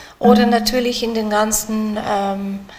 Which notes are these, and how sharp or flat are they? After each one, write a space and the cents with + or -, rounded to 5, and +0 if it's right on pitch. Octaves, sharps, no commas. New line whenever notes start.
G#3 +35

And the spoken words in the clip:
oder natürlich in den ganzen ähm,